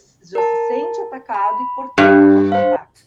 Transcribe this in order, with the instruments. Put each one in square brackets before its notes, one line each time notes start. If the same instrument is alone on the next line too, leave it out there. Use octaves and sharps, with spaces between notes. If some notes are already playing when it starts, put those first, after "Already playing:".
[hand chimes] A#4 A5
B5
[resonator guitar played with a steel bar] G2 [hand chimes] G4
[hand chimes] C5 F5